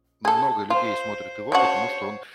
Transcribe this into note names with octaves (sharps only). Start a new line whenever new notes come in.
G#4 A4
F4 C5
C#3 D4 F#4 C5 C#5